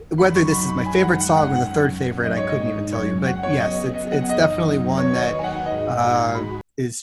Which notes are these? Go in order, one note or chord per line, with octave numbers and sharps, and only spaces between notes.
F#2 F#3 D#4 F#4 B5
C#6
B5
B5
F#2 D#3 G#3 D#4 G#5
F#5
F#5
F#5
F#2 F#3 C#4 F#5
G#2 G#3 D#4 D#5
C#5
D#5
F#2 C#3 F#3 C#4 C#5
F#5
C#5
C#3 F#3 B3 G#4 D#5
D#5
F#5
F#2 C#3 F#3 D#4 D#5
D#2 D#3 F#3 D#4 B4 C#5
C#5
D#5
G#5
F#5
G#2 G#3 D#4 F#4 D#5
G#5
B5